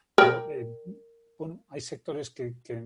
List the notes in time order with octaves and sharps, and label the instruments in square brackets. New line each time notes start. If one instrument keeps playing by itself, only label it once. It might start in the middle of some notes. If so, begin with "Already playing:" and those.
[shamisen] A#4 D5 G5